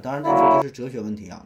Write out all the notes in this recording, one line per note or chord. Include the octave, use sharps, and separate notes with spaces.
A#2 F#3 A#3 E4